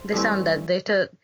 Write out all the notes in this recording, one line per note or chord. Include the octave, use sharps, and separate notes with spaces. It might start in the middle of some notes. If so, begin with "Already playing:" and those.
Already playing: C5
G2 E3 A3 C4